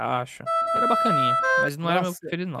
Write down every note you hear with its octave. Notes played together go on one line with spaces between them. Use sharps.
E5
E5
C5